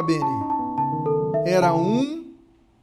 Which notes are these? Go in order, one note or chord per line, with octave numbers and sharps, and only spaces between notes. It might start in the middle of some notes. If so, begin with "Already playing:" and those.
Already playing: C#6
C#4 A5
D#4
A5
B3
C#3 A5
D#3
D#3 A4
F#3
D#3 E5
C#3 A5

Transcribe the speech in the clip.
bene, era um,